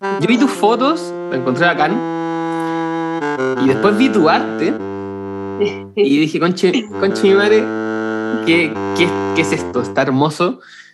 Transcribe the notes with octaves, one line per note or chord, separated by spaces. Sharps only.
G3
A3
G3
F3
E3
F3
E3
D3
C3
B2
G2
A2
G2
G2
A2
A2
G2
A2
G2
F2
G2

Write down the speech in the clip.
Yo vi tus fotos, la encontré acá. Y después vi tu arte. y dije, conche, conche mi madre, ¿qué, qué, qué es esto? Está hermoso.